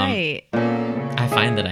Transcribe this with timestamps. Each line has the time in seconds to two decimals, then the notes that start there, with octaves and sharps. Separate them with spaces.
0.53 A#2 A#3 B3 C#4 A4
0.94 C#3
1.32 G#4 C#5 E5